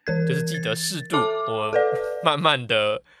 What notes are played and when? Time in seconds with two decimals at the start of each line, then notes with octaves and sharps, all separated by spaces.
0.07 E3 A#4 G#6
0.54 A6
1.13 A4 E5 A5 D6
1.73 A4 B4 D5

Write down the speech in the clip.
就是记得适度，我们慢慢的